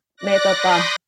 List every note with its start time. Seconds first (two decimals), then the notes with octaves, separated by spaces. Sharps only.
0.17 D5 D6 F#6 A#6
0.53 B5 C6 D6 D#6 G6 A#6